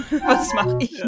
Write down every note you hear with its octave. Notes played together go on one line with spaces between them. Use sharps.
C#4 D#4 F4 F#5 G5
C#5 A5 B5 C6
B2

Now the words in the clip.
was mache ich ja.